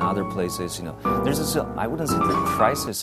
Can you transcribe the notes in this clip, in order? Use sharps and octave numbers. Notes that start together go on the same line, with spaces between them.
A#1 A2 F#3 C#6
C2 A#2 G3 B3 D6
F1 F2 C#3 E3 G3 E6
D6
C#6
D6
D#6